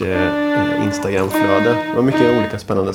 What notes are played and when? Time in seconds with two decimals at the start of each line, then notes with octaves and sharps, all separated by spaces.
0.12 D4
1.31 D#4
2.11 D#4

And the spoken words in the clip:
eh, Instagramflöde. Det var mycket olika spännande